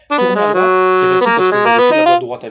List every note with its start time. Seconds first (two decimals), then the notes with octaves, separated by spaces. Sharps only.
0.11 D4
0.18 B3
0.36 G#3
0.54 F#3
1.21 B3
1.26 A#3
1.39 F#3
1.52 G#3
1.66 A#3
1.79 B3
1.92 D#4
2.06 F4